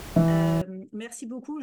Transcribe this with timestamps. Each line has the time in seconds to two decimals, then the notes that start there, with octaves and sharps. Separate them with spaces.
0.16 E3 E4